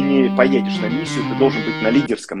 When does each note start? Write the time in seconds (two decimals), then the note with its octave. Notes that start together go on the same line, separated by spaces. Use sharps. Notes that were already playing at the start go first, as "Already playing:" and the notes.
Already playing: G3
0.75 F3
0.90 D#3
1.06 D3
1.22 C3
1.37 D3
1.52 D#3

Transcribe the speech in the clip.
не поедешь на миссию, ты должен быть на лидерском.